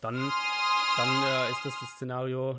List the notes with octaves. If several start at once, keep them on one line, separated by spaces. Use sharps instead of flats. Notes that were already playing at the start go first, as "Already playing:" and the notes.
G#5 C6 D#6 F6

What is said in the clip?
dann dann äh, ist das das Szenario,